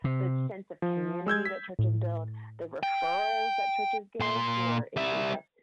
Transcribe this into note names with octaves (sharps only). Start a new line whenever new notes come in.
C3
F3
G#3 E6 G6 G#6
B6
A2
G5
A#2 C6
G3 E5